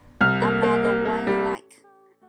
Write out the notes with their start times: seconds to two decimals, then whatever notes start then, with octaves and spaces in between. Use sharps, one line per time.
0.21 C2 F6
0.42 A#3
0.63 A#3
0.85 A#3
1.05 A#3
1.27 G3